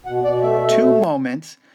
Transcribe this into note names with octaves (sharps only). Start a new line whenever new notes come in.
B2 F#5
B2 D5
A3 E5
A3
B2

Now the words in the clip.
Two moments